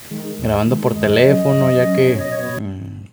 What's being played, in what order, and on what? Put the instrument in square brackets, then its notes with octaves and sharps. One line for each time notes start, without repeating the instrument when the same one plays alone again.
[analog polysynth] D#3 G#3
D#2
D#3 G#3
[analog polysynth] F#2 [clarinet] D#5
[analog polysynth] F#3 C#4
F#2
F#3 C#4
[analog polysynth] B2 [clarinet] C#5
[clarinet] D#5
C#5
[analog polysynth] F#3 B3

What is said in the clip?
grabando por teléfono, ya que mm,